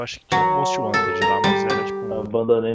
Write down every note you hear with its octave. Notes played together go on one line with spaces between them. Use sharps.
F#3
A4
A#5
G3
G4